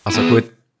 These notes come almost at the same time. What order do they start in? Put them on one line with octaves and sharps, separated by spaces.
E4 B3 G#4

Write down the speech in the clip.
Also gut,